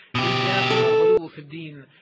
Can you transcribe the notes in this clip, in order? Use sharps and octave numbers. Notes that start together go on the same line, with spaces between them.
B2 G4
A4